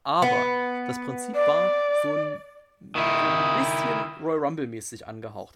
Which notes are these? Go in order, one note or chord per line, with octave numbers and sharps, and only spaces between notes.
B3
D5
D#3 E4